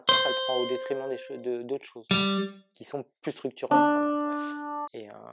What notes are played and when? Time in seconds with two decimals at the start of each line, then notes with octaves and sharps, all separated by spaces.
0.09 C5
2.11 G3
3.71 D4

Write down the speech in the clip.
prend, ça le prend au détriment des d'autres choses qui sont plus structurantes quand même. Et, euh,